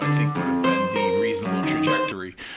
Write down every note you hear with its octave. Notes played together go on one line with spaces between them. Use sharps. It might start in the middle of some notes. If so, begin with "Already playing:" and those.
D3
F2
C5
A#4
F#2
D#3
C5